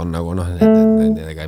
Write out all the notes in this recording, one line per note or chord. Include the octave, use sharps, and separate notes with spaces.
A3